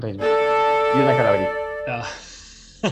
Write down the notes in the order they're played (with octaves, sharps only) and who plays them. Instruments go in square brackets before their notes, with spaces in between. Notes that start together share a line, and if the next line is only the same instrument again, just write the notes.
[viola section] A4 [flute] D5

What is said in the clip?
Facebook. Y una calaverita. Ah.